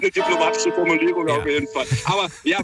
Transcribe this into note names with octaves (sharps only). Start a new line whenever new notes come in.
G3 A3 B3 D#4 A4 E5